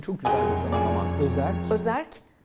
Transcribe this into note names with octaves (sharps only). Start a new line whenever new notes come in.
E1 C2 F2 F#3 G#3 G#4 C#5 G5
F3 C#4 G#4 D5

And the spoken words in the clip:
Çok güzel de tanımlaman. Özerk. Özerk,